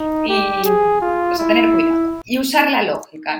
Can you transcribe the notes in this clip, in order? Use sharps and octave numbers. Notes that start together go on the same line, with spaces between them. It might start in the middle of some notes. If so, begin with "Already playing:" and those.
Already playing: D#4
G4
G#4
F4
E4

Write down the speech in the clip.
y, o sea, tener cuidado. Y usar la lógica.